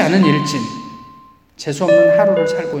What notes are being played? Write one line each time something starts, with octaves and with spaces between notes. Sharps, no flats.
C6
D5
B4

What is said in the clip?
않은 일진, 재수없는 하루를 살고